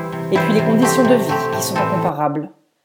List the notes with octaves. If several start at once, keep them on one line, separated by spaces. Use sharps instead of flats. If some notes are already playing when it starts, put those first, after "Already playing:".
Already playing: E3 G3 E4 C5
C3
E3 G3 E4 C5
C3
A3 C4 G4
C3
A3 C4 G4
A2
E3 C4 A4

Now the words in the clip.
et puis les conditions de vie qui sont incomparables.